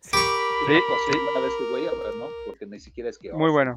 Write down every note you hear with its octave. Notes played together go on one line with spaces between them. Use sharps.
G4 A#4 B5 C#6 D6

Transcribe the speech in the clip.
Sí. Sí, una actuación sí. buena de este güey, ¿no? Porque ni siquiera es que Muy oh, bueno.